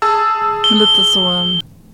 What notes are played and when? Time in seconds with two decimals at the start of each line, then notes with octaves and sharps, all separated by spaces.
0.02 G#4 A5 E6
0.64 G7